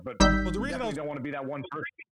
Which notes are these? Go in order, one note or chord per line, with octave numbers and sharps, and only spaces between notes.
G#1 G3 D#4 E6 G6 B6